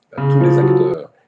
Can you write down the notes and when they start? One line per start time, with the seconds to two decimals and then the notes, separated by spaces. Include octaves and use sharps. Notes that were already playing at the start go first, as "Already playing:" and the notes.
0.18 C#3
0.40 F3
0.62 F#3